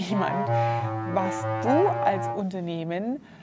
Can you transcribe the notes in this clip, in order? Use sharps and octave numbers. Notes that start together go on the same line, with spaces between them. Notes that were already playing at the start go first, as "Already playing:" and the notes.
C3
C#3
A#2
A2
A2
A2
A#2
B2
A#2
A#2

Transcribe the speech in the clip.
Niemand, was du als Unternehmen